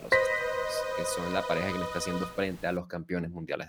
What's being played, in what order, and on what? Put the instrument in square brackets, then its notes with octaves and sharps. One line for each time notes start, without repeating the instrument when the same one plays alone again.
[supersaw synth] B4 D#5 [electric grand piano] C5 A#6 B6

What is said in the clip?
los Steiners, que son la pareja que le está haciendo frente a los campeones mundiales